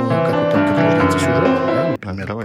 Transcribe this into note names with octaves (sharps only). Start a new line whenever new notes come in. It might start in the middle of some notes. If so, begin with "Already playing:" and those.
Already playing: C4
E3
D4
G2
E3
F#2
E3
C4
E4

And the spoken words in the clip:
как, вот, как рождается сюжет, да, например, давай.